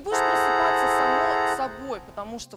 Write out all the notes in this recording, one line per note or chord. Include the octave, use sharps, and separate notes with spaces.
E4 G#4 A4 C5 F#5 A#5